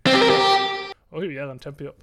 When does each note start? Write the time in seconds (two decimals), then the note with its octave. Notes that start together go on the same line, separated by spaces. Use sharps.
0.07 C4
0.14 G4
0.22 A#4
0.30 G4